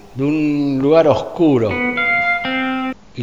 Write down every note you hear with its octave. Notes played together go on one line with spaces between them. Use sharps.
B3
F5
C4